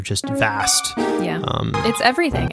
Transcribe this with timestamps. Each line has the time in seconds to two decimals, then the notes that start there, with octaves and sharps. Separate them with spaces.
0.24 C#4
0.60 F#5 D6
0.97 A#3 D#4 G4 G#4
1.74 A#4 G#5 C6 D#6
2.31 C#2 B2 G5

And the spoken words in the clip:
just vast. yeah, um, it's everything.